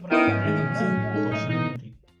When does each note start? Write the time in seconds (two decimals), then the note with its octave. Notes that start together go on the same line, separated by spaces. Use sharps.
0.11 D#3 B3 E4 B4 D#5
0.28 G#2 C#4
0.45 D#3 G#3
0.63 B2
0.80 F#3 A3
0.97 A2
1.14 G#3 D#4 A4
1.32 A2 D#4
1.49 E3 B3 D#4